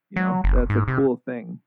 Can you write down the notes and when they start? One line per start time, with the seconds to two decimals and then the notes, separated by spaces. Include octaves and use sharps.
0.16 F#3
0.44 F#1
0.70 G#2
0.88 C3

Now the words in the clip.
You know, that's a cool thing.